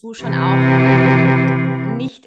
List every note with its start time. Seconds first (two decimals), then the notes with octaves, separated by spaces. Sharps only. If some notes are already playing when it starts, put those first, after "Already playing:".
0.22 C3 E3